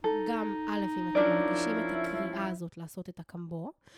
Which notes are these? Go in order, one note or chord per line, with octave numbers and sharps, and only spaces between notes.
D#4 A4
F3 C#4 D4 E4 A#4 D5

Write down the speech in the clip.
גם א', אם אתם מרגישים את הקריאה הזאת לעשות את הקמבו,